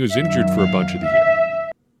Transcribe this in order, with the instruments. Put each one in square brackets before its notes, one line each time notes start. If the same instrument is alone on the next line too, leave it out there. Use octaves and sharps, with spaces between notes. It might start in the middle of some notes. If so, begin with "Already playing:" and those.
[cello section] F#2 D#3 F#3 E5
F5
E5